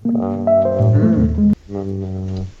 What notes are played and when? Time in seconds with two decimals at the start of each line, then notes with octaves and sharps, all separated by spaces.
0.05 A#3
0.47 E5
0.65 C5
0.80 A2
1.03 A3
1.17 D#2
1.38 G#3